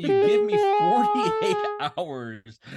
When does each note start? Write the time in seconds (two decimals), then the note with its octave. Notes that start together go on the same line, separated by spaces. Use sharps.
0.08 G4
0.22 G#4
0.52 G#4
0.63 G4
0.73 G#4
1.18 G#4
1.23 A4
1.53 G#4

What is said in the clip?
you give me 48 hours